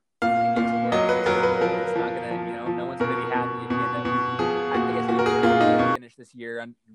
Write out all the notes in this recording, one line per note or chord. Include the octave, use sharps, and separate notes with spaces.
A#2 F5
A#2 F5
F#3 D#5
B4
F#3 A#4
B4
F3 A#4
F3
F3
F3
B2 A#4
B2
B2
B2
F3 G#4
A#2 F#4
A#2 F#4
A#4
G#4
A#2 F4
D#4
B2